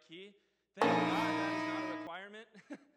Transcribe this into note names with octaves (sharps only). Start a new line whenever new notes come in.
A#1 A#3 C#4 D#4 E4 A5